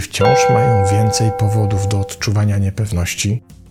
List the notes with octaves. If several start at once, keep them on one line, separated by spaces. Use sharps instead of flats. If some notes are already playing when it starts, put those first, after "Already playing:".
B4 G5